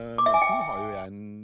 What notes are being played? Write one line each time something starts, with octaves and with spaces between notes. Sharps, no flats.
D6
E5
G#5
G5